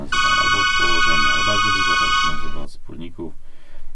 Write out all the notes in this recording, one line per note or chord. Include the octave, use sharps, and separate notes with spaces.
C#6 D#6 F#6